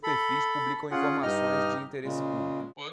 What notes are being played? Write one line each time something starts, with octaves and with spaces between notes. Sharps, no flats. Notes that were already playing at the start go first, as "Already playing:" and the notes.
A4 B5
C#4 F4 G#4 F#5
G2 D#4 G4 D#5 F6
A#2 C#3 G#3